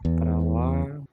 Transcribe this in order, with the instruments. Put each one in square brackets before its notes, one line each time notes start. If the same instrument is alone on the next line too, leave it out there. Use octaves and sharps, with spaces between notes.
[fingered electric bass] E2